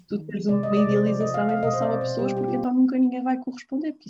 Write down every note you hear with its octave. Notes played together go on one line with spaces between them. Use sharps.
D#3
B3
C3 D5
D#5
G#3
D5
C3 C5
F3 D5
D#5
C3
F5
G#3
F5
B2 D#5
C5
C4 D5
B2 C5
G3 G4
B2 G4
F4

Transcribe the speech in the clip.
tu teres uma idealização em relação a pessoas, porque então nunca ninguém vai corresponder, porque